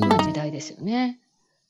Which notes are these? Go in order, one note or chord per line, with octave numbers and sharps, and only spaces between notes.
E4
A4
D#4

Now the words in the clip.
うん。まあ時代ですよね。